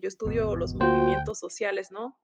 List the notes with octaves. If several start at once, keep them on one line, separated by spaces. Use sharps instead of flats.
G#1 E2 B2
D2 A#3 F4 F#4 C5 G5